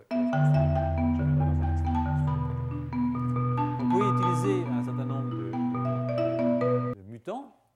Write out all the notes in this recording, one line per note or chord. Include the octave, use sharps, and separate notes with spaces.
B3 E5
D3 G5
E2 E5
E2 G5
B3
D3
E2
E2 G5
B3 G5
A5
D3
B2 B5
B2
D4
B3
B2
B2
D4 A5
B3
A5
B2
B2 A5
D4
B3
B2
B2
E4
B3 G5
B2
E5
B2
D5
E4 E5
B3 D5
B2 B4